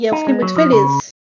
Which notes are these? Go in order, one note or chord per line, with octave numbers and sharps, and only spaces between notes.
D#4
G#3
F#3
F3
C#3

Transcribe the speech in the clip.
E eu fiquei muito feliz